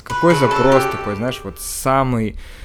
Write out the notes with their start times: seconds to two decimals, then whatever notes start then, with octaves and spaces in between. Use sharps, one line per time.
0.10 B4
0.30 C#3 F#3 A3 B4
0.51 A4
0.72 G4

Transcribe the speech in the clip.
Какой запрос такой, знаешь, вот самый